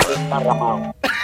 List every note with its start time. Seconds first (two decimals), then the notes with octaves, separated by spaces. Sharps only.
0.15 D#3 G5
0.33 A3
0.51 D#3 E5
0.68 A3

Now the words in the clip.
desparramado.